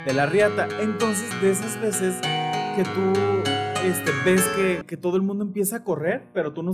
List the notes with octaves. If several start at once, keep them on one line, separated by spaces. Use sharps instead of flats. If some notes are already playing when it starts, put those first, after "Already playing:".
Already playing: E3
G#3
G#2
G#2
G#3 D#5
B2
G#3
B2
D#3 F#5
G#3
G#2
G#2
C#3 F#5
G#3 D#5
E2 C#5
E2 A4